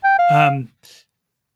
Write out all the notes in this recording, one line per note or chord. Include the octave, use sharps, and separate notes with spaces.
G5
F5